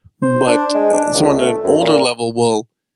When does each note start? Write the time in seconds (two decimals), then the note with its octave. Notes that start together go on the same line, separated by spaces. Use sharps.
0.22 C5
0.47 D4
0.75 G#3
0.93 D4
1.14 C#2
1.36 A3
1.64 F#2
1.81 A#2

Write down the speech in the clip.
but someone at an older level will